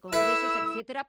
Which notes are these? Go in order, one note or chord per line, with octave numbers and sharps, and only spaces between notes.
E4 A4 B4 E5 E6